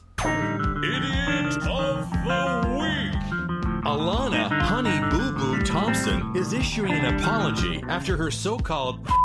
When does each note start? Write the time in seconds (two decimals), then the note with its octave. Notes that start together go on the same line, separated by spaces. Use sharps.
0.25 D3 D#4
0.42 G3
0.59 D3
0.76 D3
0.93 F2
1.10 F2
1.27 D#3 D4
1.44 D#3
1.62 F2
1.79 D#3
1.95 F2
2.12 F2
2.29 F3 F4
2.47 F3
2.63 G2
2.80 G2
2.97 G2
3.15 G2
3.32 F3
3.49 F3
3.66 A2
3.83 A2
4.00 A2
4.17 A2
4.33 G2 D#4
4.51 D3 D#4
4.60 F4
4.68 D3
4.85 G2 D#4
5.02 D3
5.19 D3
5.36 A2
5.53 G3
5.70 A2
5.88 G3 C4
6.04 A2
6.21 A2
6.38 D#3
6.55 D#2
6.72 D#2
6.89 D#2 D4
7.06 G3
7.23 D#3
7.40 A2
7.57 F3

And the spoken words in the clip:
Idiot of the Week! Alana Honey Boo Boo Thompson is issuing an apology after her so called